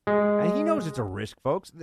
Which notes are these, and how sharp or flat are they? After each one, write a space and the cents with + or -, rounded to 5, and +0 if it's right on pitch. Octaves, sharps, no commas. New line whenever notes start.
G#3 -5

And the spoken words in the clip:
And he knows it's a risk, folks.